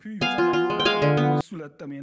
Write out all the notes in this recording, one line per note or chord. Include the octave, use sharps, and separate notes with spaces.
B3 F5 G#5
F4
F4
G#3
G5
G#3 F5 G#5
D3
B3